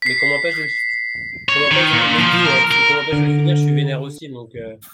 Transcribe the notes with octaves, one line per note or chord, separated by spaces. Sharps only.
B6 C7
C#5
D#3
A#2
F3
A#4
A#4
D3